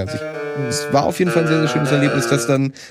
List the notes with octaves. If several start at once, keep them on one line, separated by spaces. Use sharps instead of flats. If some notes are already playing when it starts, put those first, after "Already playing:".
D#3
D#3
D3
A#2
A#2
B2
C3
A#2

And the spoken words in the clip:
Also ich, Mhm. es war auf jeden Fall ein sehr, sehr schönes Erlebnis, das dann